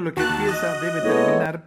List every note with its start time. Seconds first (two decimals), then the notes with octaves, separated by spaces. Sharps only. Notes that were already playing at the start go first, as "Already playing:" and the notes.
0.17 D#2 F#4 A5 F#6
0.48 D#5
1.03 G#3 A#3 B3 E4 A4 C#5